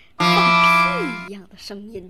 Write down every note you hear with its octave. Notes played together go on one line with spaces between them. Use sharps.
F3 E4 D6